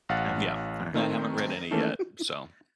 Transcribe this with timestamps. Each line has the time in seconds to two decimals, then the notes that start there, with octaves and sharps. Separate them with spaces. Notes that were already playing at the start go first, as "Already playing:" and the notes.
0.09 A1 F5 F#5 F#6 A6
0.94 D#3 A3 C4 D#4 C5
1.71 D#3 E3 A3 A#3 C#4 A4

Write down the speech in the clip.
F- Yeah. Right. I haven't read any yet, so